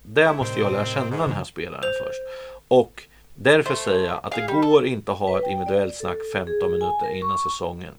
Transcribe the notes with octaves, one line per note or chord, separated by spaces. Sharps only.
G#2 C#3 E4
A2 C3 D#3 G3 C4
G#2
C#3 E3 D4
C5 F7
A3 C5
G#4 F5
G3
A4
B4
G5
D5
A4
G#4
G#5
A#4
C#6